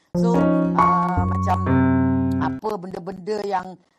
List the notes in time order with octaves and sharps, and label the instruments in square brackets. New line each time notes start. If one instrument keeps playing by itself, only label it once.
[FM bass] F3
[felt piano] C#4 D#4
C#6
[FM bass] F#2
[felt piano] C3